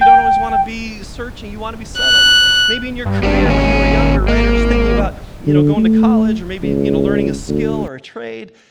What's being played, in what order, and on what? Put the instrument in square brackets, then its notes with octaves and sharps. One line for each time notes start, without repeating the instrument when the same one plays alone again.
[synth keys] G5
[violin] F#6
[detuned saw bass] G2
[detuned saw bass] G#1 [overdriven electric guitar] G3 D4
[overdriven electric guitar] D#2 C#4
A#3
[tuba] D3
A3
C#2
D2